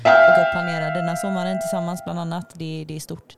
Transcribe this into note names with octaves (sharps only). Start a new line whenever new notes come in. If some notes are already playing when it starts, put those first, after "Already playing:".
E5 F5 G5 F6